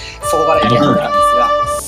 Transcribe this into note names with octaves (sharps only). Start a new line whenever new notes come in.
D5
D5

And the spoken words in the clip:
そこからやり始めたんですが、